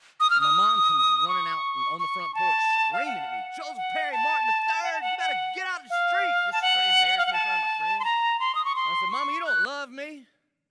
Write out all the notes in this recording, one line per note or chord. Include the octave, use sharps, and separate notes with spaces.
D#6
F6
D#6
C#6
C#6
A5
F5
F#5
F#5
A5
F#5
A5
F#5
F#5
F5
A5
F#5
F5
F#5
A5
C6
A#5
C6
D#6
C#6
C6
C#6
F#6